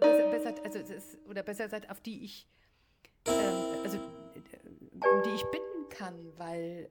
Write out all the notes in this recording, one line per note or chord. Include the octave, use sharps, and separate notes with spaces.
D#4 D5
C4 E4 A#4
G4 B4 D5 G#5 A5